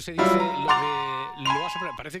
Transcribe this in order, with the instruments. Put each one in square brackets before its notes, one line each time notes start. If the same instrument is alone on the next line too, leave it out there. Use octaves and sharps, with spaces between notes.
[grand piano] F#3 G3 E4 F4
A#5
F#5 A#5 C6 D6 A6 F7
G#5 B5 C6 F7